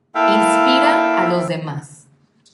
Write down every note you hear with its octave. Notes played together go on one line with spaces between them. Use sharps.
A#3 E4 A4 E5 F5 G5